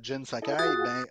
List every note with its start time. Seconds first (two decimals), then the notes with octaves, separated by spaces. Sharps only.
0.42 E4 A4 D#5
0.59 F4 F#4 G#4 D#6 F#6 A6